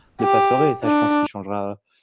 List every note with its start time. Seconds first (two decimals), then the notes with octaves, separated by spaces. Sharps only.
0.22 G4
0.84 D4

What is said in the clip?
de et ça, je pense qu'il changera,